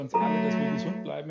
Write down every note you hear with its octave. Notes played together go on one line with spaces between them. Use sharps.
F#3 A3 F#4 A4 A#5